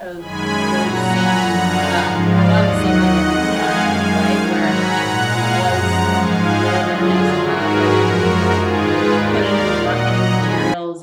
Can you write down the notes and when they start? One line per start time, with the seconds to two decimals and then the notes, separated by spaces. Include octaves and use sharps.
0.18 F#2 D#3 G#3 G#5 B5
0.77 A#2 F#3 F#5 A#5
1.07 G#5 B5
1.37 F#2 D3 F3 F#5 A#5
1.67 F5 G#5
1.97 G#2 F3 G#3
2.27 D5 F5
2.57 D#2 D#3 F#3 D#5 F#5
2.86 D#5 F#5
3.16 F2 D#3 G#3 D#5 F#5
3.46 F5 G#5
3.76 F#2 D#3 G#3
4.36 G#2 D#3 F#3 F#5 A#5
4.65 G#5 B5
4.95 A#2 G#3 F#5 A#5
5.25 F5 G#5
5.55 F#2 F3 G#3 F#5 A#5
6.15 G#2 F3 G#3 F5 G#5
6.45 D#5 F#5
6.74 F#2 D3 F#3 F4 G#4
7.34 G#2 D#3 F#3 F#4 A#4
7.64 G#4 B4
7.93 F#2 F3 G#3 F#4 A#4
8.53 G#2 D#3 G#3 F4 G#4
8.84 G#4 B4
9.13 D#2 D#3 G#3 A#4 D5
9.44 D5 F5
9.73 A#2 F#3 D#5 F#5
10.03 F#5 A#5
10.33 F2 D#3 G#3 G#5 B5